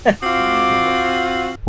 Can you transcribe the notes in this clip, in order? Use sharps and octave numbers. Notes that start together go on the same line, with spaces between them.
C4 F4 F#4 D6